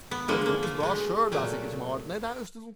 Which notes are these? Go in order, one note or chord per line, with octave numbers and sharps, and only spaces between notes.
B3
D3 F3 G#3 A#3
A#3
A3
B2 G#3
A#2 F#3 A3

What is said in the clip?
Det er Totens Blad sjøl det er sikkert som har Nei, det er Østfold